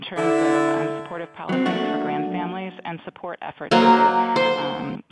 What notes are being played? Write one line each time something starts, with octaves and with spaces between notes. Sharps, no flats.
D3 E4
F#3 C4
F#3 A3 A#3 D4 F#4
F#3 A#3 C5 D#5
C5